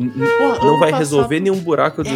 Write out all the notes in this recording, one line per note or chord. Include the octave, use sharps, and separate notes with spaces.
A#4
A#5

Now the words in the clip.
Porra, não vai passado- resolver nenhum buraco dos É.